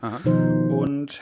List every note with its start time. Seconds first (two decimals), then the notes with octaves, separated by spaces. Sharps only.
0.24 B2 D#3 F3 D#4 C5